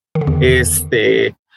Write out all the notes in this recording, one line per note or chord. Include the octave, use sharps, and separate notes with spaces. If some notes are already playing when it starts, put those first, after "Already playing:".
D#3
D3
E2